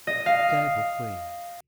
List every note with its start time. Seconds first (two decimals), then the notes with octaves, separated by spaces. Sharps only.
0.07 D#5
0.26 F5